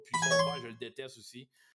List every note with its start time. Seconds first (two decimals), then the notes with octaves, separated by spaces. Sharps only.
0.14 B5
0.22 G#5
0.31 C#5
0.39 C6